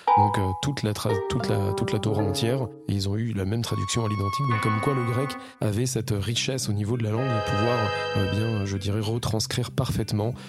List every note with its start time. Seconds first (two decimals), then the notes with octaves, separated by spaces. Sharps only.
0.07 B4 G5 G#5 A#5 B5
1.09 G4 A#4
1.40 G3 F5
2.03 C#3
2.19 D#4 A4
3.68 C#6
4.51 B3 C4 F#4
7.17 G#4 B4 C5 D#5 E6 G6